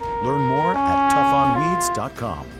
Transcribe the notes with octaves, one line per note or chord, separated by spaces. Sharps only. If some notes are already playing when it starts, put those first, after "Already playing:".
Already playing: A#4
C#4
F4